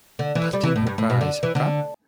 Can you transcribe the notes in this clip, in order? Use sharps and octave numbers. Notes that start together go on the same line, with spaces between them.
D3
E3
G3
E3
A2
G2
A2
B2
D3
E3
D3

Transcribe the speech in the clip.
같은 효과 있을까?